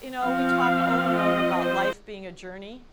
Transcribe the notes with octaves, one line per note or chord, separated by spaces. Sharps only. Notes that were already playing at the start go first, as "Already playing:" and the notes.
F3 C4 F5
D#5
C5